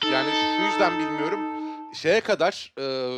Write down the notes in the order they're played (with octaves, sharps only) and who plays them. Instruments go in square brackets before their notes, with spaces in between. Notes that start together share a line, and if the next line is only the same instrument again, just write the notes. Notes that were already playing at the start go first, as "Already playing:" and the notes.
[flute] D#4 [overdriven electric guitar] A4